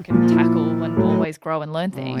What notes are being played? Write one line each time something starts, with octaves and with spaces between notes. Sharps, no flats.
A#2 F3
E4
A2 F#3